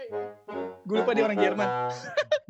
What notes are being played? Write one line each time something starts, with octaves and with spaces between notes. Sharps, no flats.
G#2 G#3
G#3
F#2 F#3
F#2 F#3
C#3
G#2
B2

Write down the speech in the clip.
iya. Gue lupa dia orang Jerman.